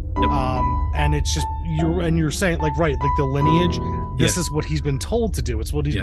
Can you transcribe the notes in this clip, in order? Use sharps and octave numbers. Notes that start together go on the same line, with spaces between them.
D2 C3 G3 D4 B5
B5
A5
A5
G2 F3 C4 F5
A5
B5
F1 E2 B2 B5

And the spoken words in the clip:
Yep. um and it's just you're and you're saying like right like the lineage this Yeah. is what he's been told to do it's what he's Yeah.